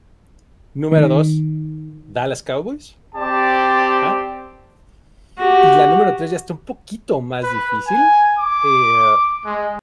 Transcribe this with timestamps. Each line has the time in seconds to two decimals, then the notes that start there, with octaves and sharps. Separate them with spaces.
0.92 D#3
3.15 C4 G4 D5 A5
5.38 F#4 G4
7.43 B4
7.87 G#5
8.39 D6
9.45 G#3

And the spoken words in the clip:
Número dos, Dallas Cowboys. Y la número tres ya está un poquito más difícil. Eh,